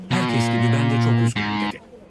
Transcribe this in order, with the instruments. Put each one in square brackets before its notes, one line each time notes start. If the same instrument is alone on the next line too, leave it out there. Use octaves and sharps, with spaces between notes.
[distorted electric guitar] B2
A#2
G#2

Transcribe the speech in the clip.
Herkes gibi ben de çok üzgünüm dedi.